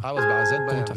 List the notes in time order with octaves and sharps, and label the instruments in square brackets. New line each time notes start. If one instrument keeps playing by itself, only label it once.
[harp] G#4 C5 A5 C6 F6 G#6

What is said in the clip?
hij was bij AZ bij Komt hem.